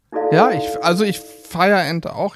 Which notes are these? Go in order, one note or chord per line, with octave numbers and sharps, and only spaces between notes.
D#4 E4 F#4 A4 D5 F5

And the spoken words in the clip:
Ja, ich, also ich feiere Ente auch.